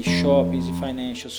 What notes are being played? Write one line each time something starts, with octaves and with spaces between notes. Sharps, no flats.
F2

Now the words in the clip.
e, shoppings e financials,